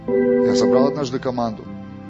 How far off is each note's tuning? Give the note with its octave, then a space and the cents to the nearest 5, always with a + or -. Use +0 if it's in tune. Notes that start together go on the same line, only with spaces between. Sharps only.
B3 -10 G4 +5 B4 +0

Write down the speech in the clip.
Я собрал однажды команду